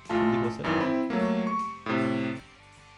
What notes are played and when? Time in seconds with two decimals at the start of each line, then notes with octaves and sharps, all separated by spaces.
0.09 A1 A3 F4 A5
0.64 G#1 F#2 D#3 E3
0.80 C4 E4 B5
1.10 F#3 A3 A#3
1.47 C#6
1.86 A2 C3